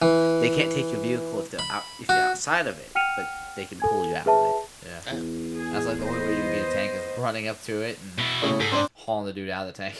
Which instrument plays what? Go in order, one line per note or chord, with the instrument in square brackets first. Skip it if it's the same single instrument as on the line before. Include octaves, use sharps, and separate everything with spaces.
[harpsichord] E3
B5
F#4
[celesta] F#5 G5 F6 C#7 D#7 F7
A4 G#5 G#6
G#4 B4 E5 A5
[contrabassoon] E2
[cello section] G#4
B3 C5 D#5
[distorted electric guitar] B2 E4
[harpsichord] A2 C#3
[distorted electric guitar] G#2 [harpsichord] A4
[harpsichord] C4 D4